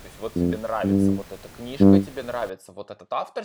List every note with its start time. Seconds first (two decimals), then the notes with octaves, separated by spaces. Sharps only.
0.35 F2
0.83 G2
1.81 G2